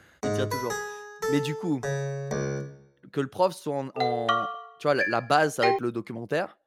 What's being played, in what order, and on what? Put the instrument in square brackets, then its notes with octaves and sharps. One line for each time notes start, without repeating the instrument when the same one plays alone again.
[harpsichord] G#2
B4
G#4
A4
C#3
C#2
[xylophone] A4 F#5
F5 C#6 D6 F6
G#6 A6 D7
G4 G5 A#6 B6 G7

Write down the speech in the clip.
Il tient toujours. Mais du coup, que le prof soit en, en- tu vois, la, base, ça va être le documentaire.